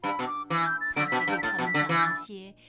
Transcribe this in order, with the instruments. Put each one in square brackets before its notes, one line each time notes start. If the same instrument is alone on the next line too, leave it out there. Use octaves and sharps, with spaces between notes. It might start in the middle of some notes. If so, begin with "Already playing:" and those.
[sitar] G2 [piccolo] B5
[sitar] B2
[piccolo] D6
[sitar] E3 [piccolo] D6
[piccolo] G6
A6
[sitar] D3 [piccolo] D7
[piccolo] B6
[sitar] B2
[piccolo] B6
[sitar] G2
[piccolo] G6
B6
[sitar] A2 [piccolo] A6
[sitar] B2
[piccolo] B6
[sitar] D3
E3
[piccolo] G6
A6